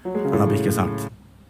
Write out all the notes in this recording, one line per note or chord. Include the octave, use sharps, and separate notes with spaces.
F#3
G#3
C#3
A2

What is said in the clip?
Dann habe ich gesagt,